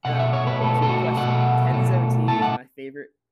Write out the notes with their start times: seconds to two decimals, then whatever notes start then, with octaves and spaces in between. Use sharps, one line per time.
0.05 B2 A3 F#5
0.19 E5
0.33 C#5
0.47 B4
0.61 B2 A3 A4
0.82 A4
0.89 F#4
1.17 B2 A3 F#5
1.72 B2 A3
2.28 A2 A3 A5
2.42 F#5